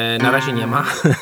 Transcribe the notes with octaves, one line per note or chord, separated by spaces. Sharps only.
C3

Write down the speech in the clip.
na razie nie ma.